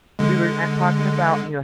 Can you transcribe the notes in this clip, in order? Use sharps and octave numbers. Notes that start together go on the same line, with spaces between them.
D3 G#3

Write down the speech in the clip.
we were at, talking about you know